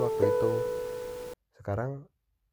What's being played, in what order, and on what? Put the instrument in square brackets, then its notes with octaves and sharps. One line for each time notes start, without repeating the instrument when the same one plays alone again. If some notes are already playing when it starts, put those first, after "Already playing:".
Already playing: [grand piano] A4
B4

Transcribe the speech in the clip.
waktu itu. Sekarang